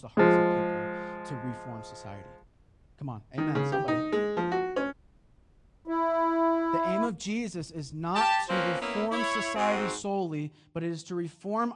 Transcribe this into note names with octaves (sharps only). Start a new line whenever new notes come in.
F3 G#3
D#3
C#3
G4
D#4
G#3
F3
F#4
C#4
E4
G4 A5
F3 A#3 C4 C#4 B4 C5
A#3 B3 C#4 E4
E4 C#5
G#2 C4 F#4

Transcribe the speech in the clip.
the hearts of people to reform society. Come on, amen, somebody. The aim of Jesus is not to reform society solely, but it is to reform